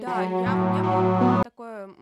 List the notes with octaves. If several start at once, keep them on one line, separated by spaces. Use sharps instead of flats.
F#3
A2
F#3
B3